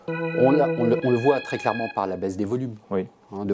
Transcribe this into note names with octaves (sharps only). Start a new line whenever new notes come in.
E3 B4
G#5